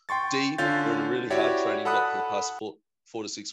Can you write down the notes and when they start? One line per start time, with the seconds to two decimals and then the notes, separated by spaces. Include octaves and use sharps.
0.09 G5 C6 C#6 A6
0.58 D3 C#4 F4 F5 G6 A6
1.30 E4 F#4 G4 C#5 D5
1.85 A4 F#5 B5 D#6 F#6